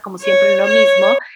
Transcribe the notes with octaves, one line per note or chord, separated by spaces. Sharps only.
C#5
C#5